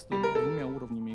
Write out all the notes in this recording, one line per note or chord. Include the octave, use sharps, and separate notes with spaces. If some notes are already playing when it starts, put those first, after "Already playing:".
G3
A#4
A4